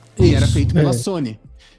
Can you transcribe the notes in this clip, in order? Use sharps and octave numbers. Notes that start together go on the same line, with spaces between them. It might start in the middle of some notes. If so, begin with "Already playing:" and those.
E2 A2 C3